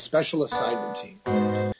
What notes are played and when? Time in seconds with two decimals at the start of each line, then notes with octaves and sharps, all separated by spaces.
0.52 B3 D4
1.26 G#2 B2 C5